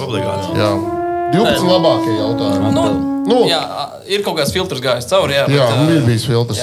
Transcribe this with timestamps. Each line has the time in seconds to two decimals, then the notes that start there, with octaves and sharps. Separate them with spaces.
0.13 D4
0.48 E4
0.82 F4
1.49 E4
2.18 C#4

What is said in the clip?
Obligāti. Jā. 12 labākie jautājumi. Nu, Nu. jā, ir kaut kāds filtrs gājis cauri, jā. Jā, bet, ā, ir bijis filtrs.